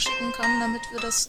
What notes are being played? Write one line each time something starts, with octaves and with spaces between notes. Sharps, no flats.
C5
A#5
E6